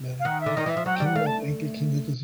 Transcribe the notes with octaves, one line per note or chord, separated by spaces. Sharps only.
F5
D#3 F#5
E5
D3
D#3 D#5
E3 E5
F3
F#3 F#5
G3 G5
F#5
A3 F5
A5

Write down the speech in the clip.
meine Kinder und Enkelkinder, dass